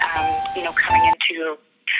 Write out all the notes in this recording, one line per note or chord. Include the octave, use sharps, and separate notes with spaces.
G5
A5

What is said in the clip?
um, you know, coming into